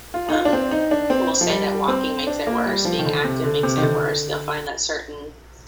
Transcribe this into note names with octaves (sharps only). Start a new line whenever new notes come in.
F4
D#4
F4
D4
C4
D#4
D4
C4
F3
G3
C4
D4
A#3
G3
F3
D#3
D3
C3
D3
C3
D#3
D3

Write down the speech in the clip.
um, will say that walking makes it worse, being active makes it worse. They'll find that certain